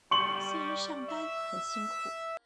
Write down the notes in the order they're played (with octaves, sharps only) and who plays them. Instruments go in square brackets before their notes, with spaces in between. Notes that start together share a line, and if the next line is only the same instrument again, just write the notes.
[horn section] G3 [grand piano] C#6 F#7
[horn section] E5